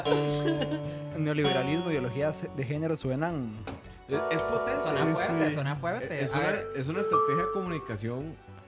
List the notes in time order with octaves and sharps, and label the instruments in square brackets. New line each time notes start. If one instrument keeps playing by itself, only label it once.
[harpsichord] D3
F#3
[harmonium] A3 F#4 A#4 B4 D5
[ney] A4
A4
[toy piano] D6
G4